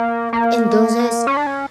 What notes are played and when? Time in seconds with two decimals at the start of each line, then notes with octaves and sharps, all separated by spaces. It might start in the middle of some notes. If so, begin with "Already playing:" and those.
Already playing: A#3
0.33 A#3
1.27 C#4
1.37 D4
1.47 C#4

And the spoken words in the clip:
Entonces,